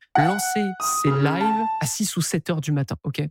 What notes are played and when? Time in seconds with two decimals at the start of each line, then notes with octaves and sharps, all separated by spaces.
0.15 F#5
0.80 D#6
1.07 C#3
1.41 A5